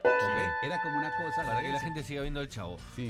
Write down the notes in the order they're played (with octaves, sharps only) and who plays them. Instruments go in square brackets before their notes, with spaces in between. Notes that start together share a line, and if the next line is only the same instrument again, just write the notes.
[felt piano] B4 [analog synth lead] A5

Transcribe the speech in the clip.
Claro. ¿ok? Era como una cosa. Para que la gente siga viendo el chavo, Sí.